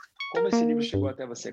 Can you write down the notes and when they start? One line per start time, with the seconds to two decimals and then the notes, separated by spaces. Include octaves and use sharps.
0.20 C#6
0.36 A#4
0.52 A#3
0.94 G2